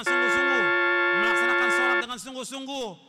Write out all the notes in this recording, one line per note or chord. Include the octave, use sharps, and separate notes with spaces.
F4 C#5 A5